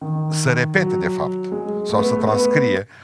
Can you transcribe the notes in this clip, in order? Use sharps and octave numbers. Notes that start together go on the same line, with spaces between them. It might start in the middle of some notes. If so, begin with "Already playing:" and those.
D#3
F#3
G#3
A3
B3
A3
B3